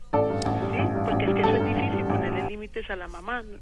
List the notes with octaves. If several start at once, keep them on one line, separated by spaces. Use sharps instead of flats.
A1 A4 D5
G2
A1
G3
A1
G2
A1
G3
A1 A4
G2
A1
G3
A1